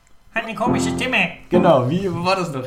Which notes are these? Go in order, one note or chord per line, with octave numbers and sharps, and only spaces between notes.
F2 C3 F3
D3 F3 C4